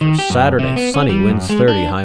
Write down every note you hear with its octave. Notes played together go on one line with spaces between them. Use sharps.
D#3
G4
F#2
C3
B3
C#4
G3
F#2
G#3
D4